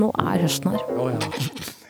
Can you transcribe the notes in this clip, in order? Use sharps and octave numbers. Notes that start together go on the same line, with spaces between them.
F1 C#2 G2 B2
C#4 F4 A4 A#4 C5 F5
C#3
B4 C5 D#5 E5 A5 C6
C4 F4 G#4 A#4 B4 C#5
D#3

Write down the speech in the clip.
nå er høsten her. Oh, ja.